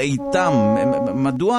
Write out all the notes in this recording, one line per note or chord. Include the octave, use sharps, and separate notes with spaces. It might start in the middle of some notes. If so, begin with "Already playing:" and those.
C#4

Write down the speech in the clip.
איתם? מדוע